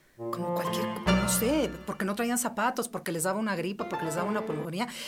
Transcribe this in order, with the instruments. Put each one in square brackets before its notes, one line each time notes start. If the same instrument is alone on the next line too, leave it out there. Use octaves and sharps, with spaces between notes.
[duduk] A#2
F3
[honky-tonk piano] A2 C6 [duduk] F3
[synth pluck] B1 F#3 D5 F6
[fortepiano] F4
A5
E4
G#3
A3
D#3